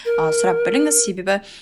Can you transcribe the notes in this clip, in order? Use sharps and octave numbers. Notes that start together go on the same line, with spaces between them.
A#4